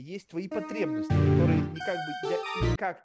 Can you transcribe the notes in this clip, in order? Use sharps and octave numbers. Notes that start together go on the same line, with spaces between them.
D#4
F#2 A#2 D3 G4
F#5 G6
G4 A4
A4 A#5 D6 D#6
A#1 A#2 D#4 F4 B6